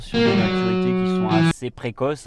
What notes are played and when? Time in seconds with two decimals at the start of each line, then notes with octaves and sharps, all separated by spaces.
0.14 A#3
0.26 G3
0.37 F#3
1.31 E3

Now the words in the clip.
sur des maturités qui sont assez précoces.